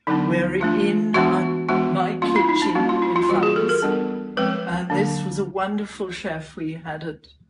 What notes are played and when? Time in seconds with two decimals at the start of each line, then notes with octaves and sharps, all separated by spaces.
0.07 D3 F#3 B3 D4 D#4
0.60 E3 A3 D4 F4
1.14 E3 G#3 B3 D4 F#4
1.68 E3 G#3 B3 D4 F#4
2.22 G3 A#3 C#4 F4
2.36 E4
2.49 D#4
2.62 D4
2.75 G3 A#3 C#4 F#4
2.89 F4
3.02 E4
3.16 F4
3.29 E3 G3 A#3 F#4
3.43 G#4
3.56 A4
3.69 A#4
3.82 G3 B3 D4
4.37 F3 G#3 C4 B4
4.90 D3 F#3 A#3 D4